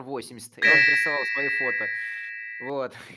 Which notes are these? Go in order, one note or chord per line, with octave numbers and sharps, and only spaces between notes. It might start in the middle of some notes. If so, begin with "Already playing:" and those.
G#6 A#6 B6 D7 E7